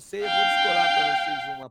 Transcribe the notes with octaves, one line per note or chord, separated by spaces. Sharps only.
F5 G5